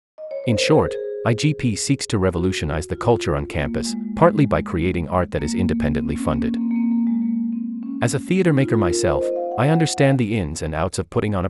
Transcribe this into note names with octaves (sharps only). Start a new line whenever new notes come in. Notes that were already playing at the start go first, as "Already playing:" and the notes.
D#5
C#5
C5
A#4
G#4
G#4
F#4
F4
A#3
G#3
G#3
A#3
A#3
C4
C#4
A#3
C4
C#4
A#3
C4
A#3
C4
A#3
G#3
A#3
C4
C#4
D#4
F4
F4
A#4
C5
D#5
F5
F#5
F#5
F5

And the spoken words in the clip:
In short, IGP seeks to revolutionize the culture on campus, partly by creating art that is independently funded. As a theater maker myself, I understand the ins and outs of putting on a